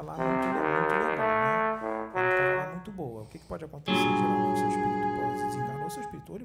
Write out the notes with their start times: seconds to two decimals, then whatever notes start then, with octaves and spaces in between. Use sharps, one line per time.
0.17 C3
0.54 D#2
1.18 A3
1.82 A2
2.15 F#3
3.88 G2 A#2 F#3 G#4